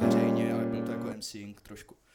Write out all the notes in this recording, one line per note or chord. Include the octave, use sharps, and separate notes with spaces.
A#2 G3 C#4 F4